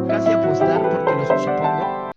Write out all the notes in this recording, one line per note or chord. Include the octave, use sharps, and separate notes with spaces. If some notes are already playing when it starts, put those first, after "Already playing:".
Already playing: A2 F#3 C4
E4
E4
F#4
E3 G3 C4 E4 G4
A4
G4 B4
A4 C5
D3 G3 B3 D4 C5 E5
D5 F#5
F#5 A5
G5 B5